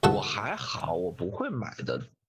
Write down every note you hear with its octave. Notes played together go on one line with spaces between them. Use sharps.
C#2 G2 A4 F#5 A5 C#6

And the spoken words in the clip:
我还好，我不会买的。